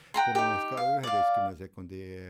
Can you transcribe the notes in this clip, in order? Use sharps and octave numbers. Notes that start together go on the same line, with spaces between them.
F#5 G5 A#5 C6
D#4 G4
F5
D5 F5